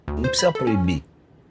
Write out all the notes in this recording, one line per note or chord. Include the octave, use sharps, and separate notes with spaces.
D2
C5
B5
A4
C#4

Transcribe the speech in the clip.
Não precisa proibir.